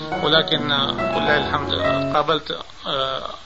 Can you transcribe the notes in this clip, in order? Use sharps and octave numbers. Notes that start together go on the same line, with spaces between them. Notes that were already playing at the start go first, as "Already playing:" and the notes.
Already playing: D#3
F#3 F#5
F#3
B2
C#2
F#3 E5
G#5
C#2
F#5
F#2
F#2
D#5
C#3 E5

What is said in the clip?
ولكن آه، ولله الحمد قابلت آه،